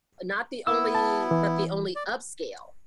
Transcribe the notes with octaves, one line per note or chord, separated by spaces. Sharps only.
B3 E4 E6
A5
E3
D5